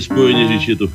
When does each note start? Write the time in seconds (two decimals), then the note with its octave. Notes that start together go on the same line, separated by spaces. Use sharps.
0.10 G2
0.33 D#3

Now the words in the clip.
spojenie, že či je to v